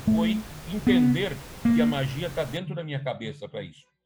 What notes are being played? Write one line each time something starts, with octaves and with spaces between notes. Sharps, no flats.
A3
B3
A#3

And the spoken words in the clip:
foi entender que a magia está dentro da minha cabeça para isso.